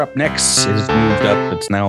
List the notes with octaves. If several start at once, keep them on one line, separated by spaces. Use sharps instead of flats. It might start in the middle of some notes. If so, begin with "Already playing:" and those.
Already playing: C5
C2
C3
D2 A4
C5
C3
A4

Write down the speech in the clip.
up next. It has moved up. It's now